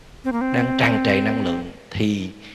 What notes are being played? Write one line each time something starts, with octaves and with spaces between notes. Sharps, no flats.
C4
A#3
C4